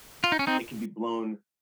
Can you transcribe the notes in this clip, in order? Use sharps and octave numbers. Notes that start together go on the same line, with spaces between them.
F4
D#4
C#4
C4 D#4